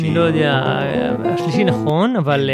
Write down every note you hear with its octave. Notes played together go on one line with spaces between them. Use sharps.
A2
F2
B3
C3
G3
F2
B3
A2
F4
E3
B3
A2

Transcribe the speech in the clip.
אני לא יודע, השלישי נכון, אבל...